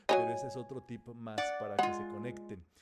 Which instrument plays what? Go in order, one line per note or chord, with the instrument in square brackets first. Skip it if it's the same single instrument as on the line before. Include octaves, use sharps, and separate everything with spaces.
[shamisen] F#3 C#5 D#5 [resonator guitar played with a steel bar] G#5
[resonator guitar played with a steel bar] D5 F#5
[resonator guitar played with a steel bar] G#3 F4 [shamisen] F#5